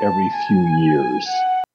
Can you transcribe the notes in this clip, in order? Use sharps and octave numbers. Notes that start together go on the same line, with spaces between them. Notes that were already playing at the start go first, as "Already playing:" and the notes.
Already playing: A5
G#5
F#5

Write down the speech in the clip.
every few years